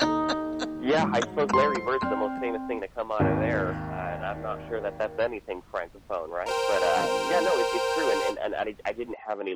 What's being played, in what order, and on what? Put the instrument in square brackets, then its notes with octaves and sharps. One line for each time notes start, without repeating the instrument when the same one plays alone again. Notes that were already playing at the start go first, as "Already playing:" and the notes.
[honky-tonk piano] D#2 A4 [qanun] D#4
[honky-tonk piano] G#2 E3 F#3
[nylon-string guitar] A4 C5 [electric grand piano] C6
[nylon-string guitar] C4 [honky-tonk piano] D5 F6
[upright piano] G#1 D#2
[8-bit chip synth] A#4 C5 G5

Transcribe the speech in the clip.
yeah, I suppose Larry Bird's the most famous thing to come out of there, uh, and I'm not sure that that's anything francophone, right? But uh, yeah, no, it, it's true, and and, and I, I didn't have any